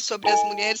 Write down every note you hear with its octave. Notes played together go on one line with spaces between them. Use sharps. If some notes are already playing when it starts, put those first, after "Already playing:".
E4 A4 D#5 G#5